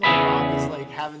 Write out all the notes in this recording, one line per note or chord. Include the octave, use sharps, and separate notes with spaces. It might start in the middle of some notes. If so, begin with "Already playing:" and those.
E2 C#3 G#4 B4 E5 B5